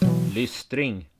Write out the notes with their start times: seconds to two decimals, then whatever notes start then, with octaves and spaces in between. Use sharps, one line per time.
0.02 F#3
0.04 B2
0.07 E3